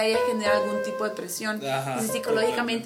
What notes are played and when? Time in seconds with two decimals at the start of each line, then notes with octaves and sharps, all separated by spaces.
0.14 B4
0.46 C5
2.09 C5
2.26 B4
2.42 A4